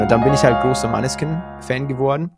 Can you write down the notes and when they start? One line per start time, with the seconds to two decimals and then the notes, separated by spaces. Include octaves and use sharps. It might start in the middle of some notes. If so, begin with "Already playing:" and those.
Already playing: C#2 C#3 F#3 F5 F#5
0.10 G#5
0.22 D#5
0.29 C#5
0.49 F5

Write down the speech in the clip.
Und dann bin ich halt großer Maneskin-Fan geworden.